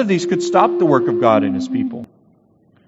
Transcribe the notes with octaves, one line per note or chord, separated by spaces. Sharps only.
F4
C#4
C4
C4
A#3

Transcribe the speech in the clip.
of these could stop the work of God in his people.